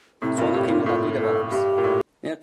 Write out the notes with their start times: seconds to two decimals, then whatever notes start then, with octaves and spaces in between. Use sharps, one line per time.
0.22 A2 C3 E4
0.37 G2 A#2 F4
0.53 A2 G4
0.70 G2 A#2 F4
0.86 A2 F4
1.18 A4
1.51 G2 G4
1.78 A#2
1.84 A2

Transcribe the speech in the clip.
соны қимылдату деп аламыз яғни